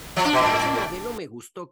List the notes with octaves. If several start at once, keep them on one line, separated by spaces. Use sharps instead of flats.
F3
D4
B2
A2